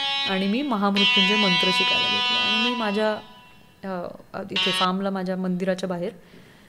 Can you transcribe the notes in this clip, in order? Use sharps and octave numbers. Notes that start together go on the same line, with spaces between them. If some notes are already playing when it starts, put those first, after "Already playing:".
Already playing: C#4
B3
F#3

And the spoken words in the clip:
आणि मी महामृत्युंजय मंत्र शिकायला घेतलं. आणि मी माझ्या इथे फार्मला माझ्या मंदिराच्या बाहेर